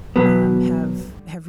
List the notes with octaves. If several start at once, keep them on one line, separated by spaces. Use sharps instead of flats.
B2 F#3 B3